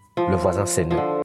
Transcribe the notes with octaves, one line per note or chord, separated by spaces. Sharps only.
F3
F3
D3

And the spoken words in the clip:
Le voisin séneux,